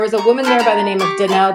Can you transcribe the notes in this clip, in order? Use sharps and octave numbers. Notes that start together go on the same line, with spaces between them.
A#5 C#6
E4 A4 C5 F6
D4 A#5 B5
G4 C#6 D6
A4 F5 B5 C6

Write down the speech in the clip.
was a woman there by the name of Danelle